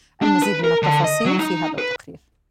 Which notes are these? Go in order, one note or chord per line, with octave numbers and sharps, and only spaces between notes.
D4
B4
A#4
D3
D#5
F#3
D#4
B4